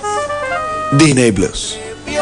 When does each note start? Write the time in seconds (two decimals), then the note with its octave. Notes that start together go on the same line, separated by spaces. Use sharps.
0.03 G#4
0.17 D5
0.29 D5
0.42 C5
0.51 F5
0.55 D#5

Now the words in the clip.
Disney Plus.